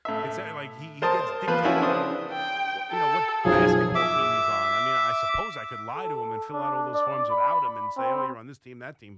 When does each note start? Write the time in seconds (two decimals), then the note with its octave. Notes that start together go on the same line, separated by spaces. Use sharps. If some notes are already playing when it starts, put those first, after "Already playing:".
0.05 A2 E5
1.02 A#4 C5 A5 D#6
1.48 F3 A#3 B4
1.65 C#4 D4 E4 F#4
1.81 C#3 D4 C5 D#6
2.31 G5
2.92 A4
3.44 B1 F#2 F3 G#4
3.95 E5 D6
5.95 A4
6.53 D4
6.94 D5
7.31 B5
7.97 C4